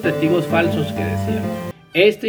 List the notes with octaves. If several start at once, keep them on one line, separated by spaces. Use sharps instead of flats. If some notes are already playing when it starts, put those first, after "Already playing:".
D3 C4
G3
G2 A3
G3
A3
G2
A3
F3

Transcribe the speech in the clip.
testigos falsos que decían, este